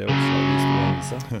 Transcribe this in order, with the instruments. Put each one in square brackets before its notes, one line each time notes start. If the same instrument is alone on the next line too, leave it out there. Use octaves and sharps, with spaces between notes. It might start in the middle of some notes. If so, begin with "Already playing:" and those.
[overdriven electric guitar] C#3 F#3